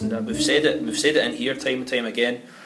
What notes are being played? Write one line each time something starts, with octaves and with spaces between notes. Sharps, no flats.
G#2 A3
C#2 D4 D#4